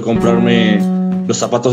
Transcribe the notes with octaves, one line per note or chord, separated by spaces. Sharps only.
F#3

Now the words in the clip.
comprarme los zapatos